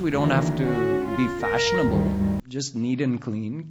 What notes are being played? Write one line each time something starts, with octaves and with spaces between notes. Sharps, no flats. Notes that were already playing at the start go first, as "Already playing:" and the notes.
D2 D#3 E3 A#3
C#4 F#4
F4
A#4
D2 G2 D#3 G3